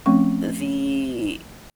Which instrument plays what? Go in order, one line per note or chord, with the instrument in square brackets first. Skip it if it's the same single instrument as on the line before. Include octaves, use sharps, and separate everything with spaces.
[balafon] F3 A3 C4 C#4 C#6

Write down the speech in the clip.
the